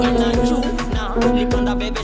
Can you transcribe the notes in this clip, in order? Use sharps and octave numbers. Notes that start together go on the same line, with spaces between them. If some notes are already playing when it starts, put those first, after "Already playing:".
Already playing: A#3 B3
A#3
B3
A#3
B3
B3